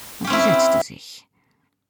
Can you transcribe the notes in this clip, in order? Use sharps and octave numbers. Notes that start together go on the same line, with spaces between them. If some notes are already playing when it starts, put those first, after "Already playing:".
C4 C#4 E4 G4